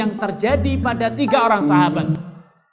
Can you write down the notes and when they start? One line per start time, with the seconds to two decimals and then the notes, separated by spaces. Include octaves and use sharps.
0.18 G4
0.49 F2
0.83 A#2
1.28 A4
1.61 D3
1.92 D#3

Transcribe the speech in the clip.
yang terjadi pada tiga orang sahabat.